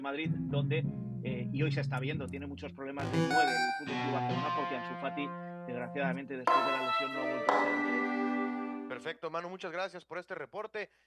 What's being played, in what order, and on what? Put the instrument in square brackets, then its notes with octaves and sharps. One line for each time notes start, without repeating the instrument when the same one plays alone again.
[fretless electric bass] D1 E3 C4
B1 C#3
B1 F3 G#3
B1 G#3
A#1 C#3
F2
[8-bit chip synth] A1
E3
F#5
G5
[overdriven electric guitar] B2
F3
[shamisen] F4 [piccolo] E5 [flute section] A5 E6
[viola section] D#4 D5 [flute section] A4 E5 [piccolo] B6
[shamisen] G#3 [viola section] B3 D4 [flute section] G4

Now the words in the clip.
Madrid, donde eh, y hoy se está viendo, tiene muchos problemas de nueve el Fútbol Club Barcelona porque Ansu Fati, desgraciadamente, después de la lesión no ha vuelto a ser el que era. Perfecto, Manu, muchas gracias por este reporte.